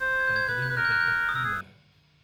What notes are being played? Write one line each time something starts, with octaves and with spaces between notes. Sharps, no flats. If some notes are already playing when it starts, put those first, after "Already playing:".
Already playing: C5
G#6
G6
G#6
B4 G#6
G6
B4
A#4 F#6
G6
F#6
G6
F#6
D#6
A#4 E6
G#4